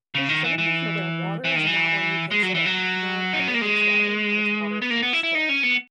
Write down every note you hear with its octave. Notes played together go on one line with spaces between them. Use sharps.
C#3
D#3
E3
E3
E3
D#3
E3
G#3
F#3
E3
F#3
D#4
C#4
B3
A#3
G#3
B3
A#3
B3
E4
E4
D#4
C#4
B3